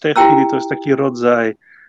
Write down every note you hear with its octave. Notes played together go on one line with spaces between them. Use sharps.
E4 F4 G4 G5 A#5 E6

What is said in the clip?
tej chwili, to jest taki rodzaj